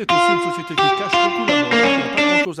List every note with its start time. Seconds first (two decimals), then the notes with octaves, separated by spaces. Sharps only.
0.10 F4
0.79 G4
1.14 F4
1.49 D4
1.73 A#3
1.83 C#4
2.18 D4